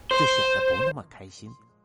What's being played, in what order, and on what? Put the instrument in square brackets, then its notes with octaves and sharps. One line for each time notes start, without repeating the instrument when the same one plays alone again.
[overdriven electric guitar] C5